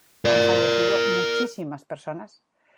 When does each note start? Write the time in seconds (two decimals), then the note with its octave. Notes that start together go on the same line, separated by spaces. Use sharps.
0.25 A#4 D5